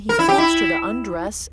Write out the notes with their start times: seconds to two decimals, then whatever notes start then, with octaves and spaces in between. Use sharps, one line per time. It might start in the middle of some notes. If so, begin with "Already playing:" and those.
0.09 A#4
0.19 E4
0.29 G4
0.38 E4